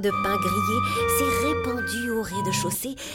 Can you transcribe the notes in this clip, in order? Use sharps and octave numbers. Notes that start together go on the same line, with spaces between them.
G2 D6 D#6
F2 A#4
G6
A2 C#3 G#3 B5